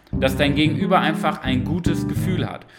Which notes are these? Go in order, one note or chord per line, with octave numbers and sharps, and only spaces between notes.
C2 F#2 C3
A2 D3 D#3
F3 G#3
G#1 G2
D2 B2 G3 D4
F#1 A2 D#3